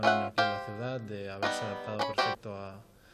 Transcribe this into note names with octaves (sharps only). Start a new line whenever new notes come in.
C#4 F4 E5 F#5
G4 C5 F5
G3 B3 D#4 F4
C#4 D4 B5
G3 F#4 G4 C5